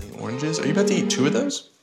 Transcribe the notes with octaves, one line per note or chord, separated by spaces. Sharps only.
A4 C5 A#5 D#6
G3 A#3 G#4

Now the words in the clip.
Oranges? Are you about to eat two of those?